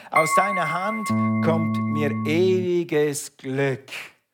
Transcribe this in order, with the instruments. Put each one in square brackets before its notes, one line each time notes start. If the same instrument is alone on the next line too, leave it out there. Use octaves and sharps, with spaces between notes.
[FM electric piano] C#6 C7
[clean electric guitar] A2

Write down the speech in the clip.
Aus deiner Hand kommt mir ewiges Glück.